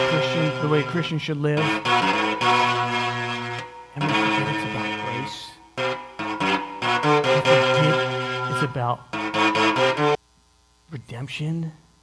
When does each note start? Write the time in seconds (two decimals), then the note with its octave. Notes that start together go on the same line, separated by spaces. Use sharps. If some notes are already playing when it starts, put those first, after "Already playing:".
Already playing: B2
1.57 G#2
1.85 A#2
2.02 F#2
2.13 G#2
2.41 A#2
4.01 F#2
4.09 G#2
5.78 B2
6.19 G#2
6.40 F#2
6.82 A#2
7.03 D3
7.24 B2
7.45 B2
9.13 G#2
9.34 G#2
9.55 G#2
9.76 B2
9.97 D3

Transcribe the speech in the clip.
Christian the way Christians should live. And we forget it's about grace. We forget it's about redemption.